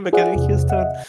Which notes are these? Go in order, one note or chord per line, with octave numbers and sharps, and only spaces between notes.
F4 G#4 C5 D5 E5 F#5
E2 C3
D#5 E5 F#5